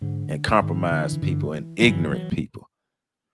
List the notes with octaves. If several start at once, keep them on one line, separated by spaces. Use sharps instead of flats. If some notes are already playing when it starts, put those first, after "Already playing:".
G#2 D3
G#2 D#3
D3 E3
G2 D3
G2 D3 E3 F#3
E3 F#3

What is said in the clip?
and compromised people and ignorant people?